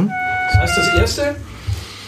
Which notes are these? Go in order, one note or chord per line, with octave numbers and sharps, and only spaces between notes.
F#5
F5